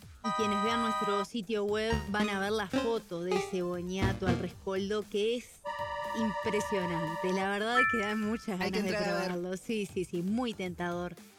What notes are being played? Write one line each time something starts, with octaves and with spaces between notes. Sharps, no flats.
D#5 G5 B5
D2 A#5
G#3 D#6
C4 C#4 C5
G4 G#4
B1 G2 A#2
F2 B2 A#3
D5 A#5 B5
E6 A6 D7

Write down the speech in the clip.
Y quienes vean nuestro sitio web van a ver la foto de ese boñato al rescoldo que es impresionante. La verdad que da muchas ganas de probarlo. Sí, sí, sí, muy tentador.